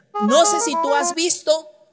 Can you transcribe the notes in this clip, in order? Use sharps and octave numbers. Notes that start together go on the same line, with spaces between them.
G#4
C#5
G#4
A#4
E4
A#4
F4